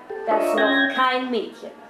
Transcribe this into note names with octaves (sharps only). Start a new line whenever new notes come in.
G4 A4
D4 F4 A#4 C#5 D#5 E5
C#4 G5 G#6 A#6